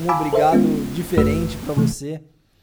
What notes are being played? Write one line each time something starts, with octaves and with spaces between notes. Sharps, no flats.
F5 G#5 A5 B5 D6 E6
A4 A#4 C5 E5
G#3 B3 C#4 F4
G1 F#2 A3 F#4 B4 E6
C3 E3 A3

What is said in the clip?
um obrigado diferente para você.